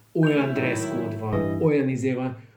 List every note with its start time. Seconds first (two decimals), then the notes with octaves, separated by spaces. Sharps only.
0.23 A3 E4 G6 F7
0.55 G#2 D#3 F#3
1.33 G2 E3 B4 D#5 E5